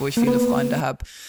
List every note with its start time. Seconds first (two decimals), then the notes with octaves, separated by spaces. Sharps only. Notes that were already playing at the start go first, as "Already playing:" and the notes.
0.17 A#3
0.22 B3
0.27 B4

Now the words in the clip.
wo ich viele Freunde habe,